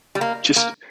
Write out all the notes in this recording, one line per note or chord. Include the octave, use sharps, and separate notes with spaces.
G3
A#3
A#3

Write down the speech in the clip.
just